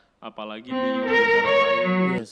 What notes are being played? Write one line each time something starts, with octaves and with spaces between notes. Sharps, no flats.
C4
A#4
C#5
F#3